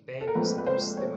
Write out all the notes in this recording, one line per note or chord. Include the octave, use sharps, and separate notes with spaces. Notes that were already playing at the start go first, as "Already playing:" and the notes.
A4
A#4
A#1 G#2 F3 A3 C4 B4
B4
C5
C#5